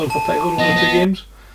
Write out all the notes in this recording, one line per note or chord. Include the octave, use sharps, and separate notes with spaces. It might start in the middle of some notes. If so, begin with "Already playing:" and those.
A5 D#7
F3 B3 D#5
B3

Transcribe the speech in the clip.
in particular over the two games?